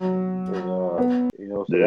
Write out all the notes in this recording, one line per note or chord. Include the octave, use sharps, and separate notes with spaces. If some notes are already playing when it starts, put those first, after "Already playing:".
Already playing: F#3
B3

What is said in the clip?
and uh, you know, so Yeah.